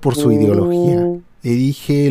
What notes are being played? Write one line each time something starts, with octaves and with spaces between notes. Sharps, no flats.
D3
F3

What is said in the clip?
por su ideología. Le dije